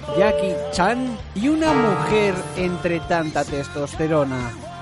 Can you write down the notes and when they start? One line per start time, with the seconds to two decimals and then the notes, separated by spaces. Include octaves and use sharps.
0.08 A4 D5
1.66 D3 D#3 A#3 D#4 E4 G#4